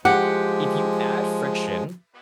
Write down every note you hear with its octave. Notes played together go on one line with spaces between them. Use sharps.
F3 G#3 G4 F#5